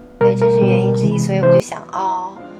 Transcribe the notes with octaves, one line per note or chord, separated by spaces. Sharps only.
B2 G3 A#4
A#4
B2 G3
C3 E3 G#3
C3 E3 C5